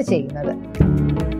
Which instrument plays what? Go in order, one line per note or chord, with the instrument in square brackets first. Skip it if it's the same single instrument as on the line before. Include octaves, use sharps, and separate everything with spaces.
[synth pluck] A#2 G3 B3
F#3 A#3 C#4
[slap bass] D2 D3 [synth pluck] G2 D#3 F#3
[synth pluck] C#3 E3 A3